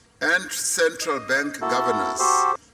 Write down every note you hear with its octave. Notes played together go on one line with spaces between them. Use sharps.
D#5
A#3 E4 F#4 A4
F#4 G4 A4 C5